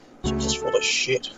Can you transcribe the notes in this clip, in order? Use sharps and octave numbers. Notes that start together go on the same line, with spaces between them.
C#2 C#3 A3 F#4
A4
A4